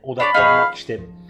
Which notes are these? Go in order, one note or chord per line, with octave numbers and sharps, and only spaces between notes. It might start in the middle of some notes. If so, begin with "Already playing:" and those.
D4 C#5 D5 B5
D#4 G#4 C#5 F5